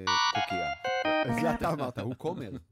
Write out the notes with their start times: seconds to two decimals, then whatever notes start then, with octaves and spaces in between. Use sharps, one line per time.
0.07 A#5 B5 C#6 D6 F#6
0.35 F5 F#5 G#5
0.50 F5
0.84 C5 F#5
1.05 D#4 D#5 G5
1.29 A#3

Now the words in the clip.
קוקייה. זה אתה אמרת הוא כומר.